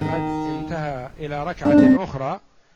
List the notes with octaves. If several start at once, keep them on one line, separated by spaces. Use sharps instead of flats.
D#3
D4
C4